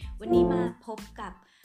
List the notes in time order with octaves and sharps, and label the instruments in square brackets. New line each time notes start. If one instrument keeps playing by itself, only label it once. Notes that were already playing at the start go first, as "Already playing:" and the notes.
[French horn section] A2 F3 F4